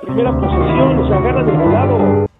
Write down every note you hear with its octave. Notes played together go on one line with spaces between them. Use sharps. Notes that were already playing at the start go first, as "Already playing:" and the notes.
Already playing: C#5
C3
D2
D2 G4
F#4
D#3 F4
E4
C3 F4
D2
D2 F#4
D#3
D3 F4
E4
G2 F4
D3 G4
G2 G#4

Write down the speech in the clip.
primera posesión, o sea, ganan el volado